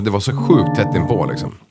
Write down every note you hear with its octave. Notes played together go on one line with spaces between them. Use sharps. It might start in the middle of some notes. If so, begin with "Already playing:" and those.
C#3
A#3
D4
D#3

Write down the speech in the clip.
Det var så sjukt tätt inpå liksom.